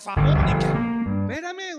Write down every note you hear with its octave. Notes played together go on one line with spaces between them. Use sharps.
G1 D3
G1 C#2 B2 F3
A#3
G2